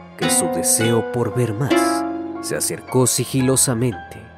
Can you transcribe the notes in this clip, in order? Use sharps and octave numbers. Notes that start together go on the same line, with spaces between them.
B3 C4 B4 A#5
B4 F#5
C#4 E4 F4 D5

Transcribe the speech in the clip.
que su deseo por ver más. Se acercó sigilosamente,